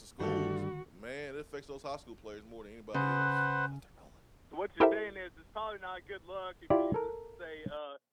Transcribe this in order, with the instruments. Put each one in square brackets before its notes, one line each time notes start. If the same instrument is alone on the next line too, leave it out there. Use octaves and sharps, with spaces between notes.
[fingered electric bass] G2 [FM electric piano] D3 D#3 [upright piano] G3 A3 A4 [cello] F#4
[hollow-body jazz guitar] C#3 [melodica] B4 C5 F#5
[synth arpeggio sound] E4 G4 A4 A#4 C5 E5
[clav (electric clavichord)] E4 F4 G4 D5
A4 A#4